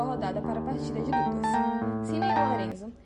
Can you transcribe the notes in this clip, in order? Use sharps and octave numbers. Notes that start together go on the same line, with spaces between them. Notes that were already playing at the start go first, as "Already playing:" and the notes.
Already playing: D3
D#2
D#2
D3
D#2
G5 A#5
A3
A5
A#3 G5 A#5
A2
A2
G5
A5
A2 G5 A#5